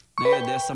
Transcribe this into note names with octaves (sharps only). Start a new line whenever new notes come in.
C#6
B4
G5